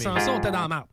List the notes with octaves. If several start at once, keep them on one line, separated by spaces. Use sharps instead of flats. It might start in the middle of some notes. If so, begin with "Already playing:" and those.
G#2 F4 G4 G#4 G5